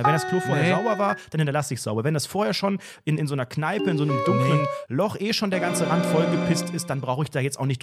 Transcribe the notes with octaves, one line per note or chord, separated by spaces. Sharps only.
F#4 G#5 D#6
G#6
D4 G4 F7
C#5
B4
D5
B2 F3 G#3 D4 C5 D6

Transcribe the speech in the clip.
hat. Wenn das Klo vorher Nee. sauber war, dann hinterlasse ich sauber. Wenn das vorher schon in, in so einer Kneipe, in so einem dunklen Nee. Loch eh schon der ganze Rand vollgepisst ist, dann brauche ich da jetzt auch nicht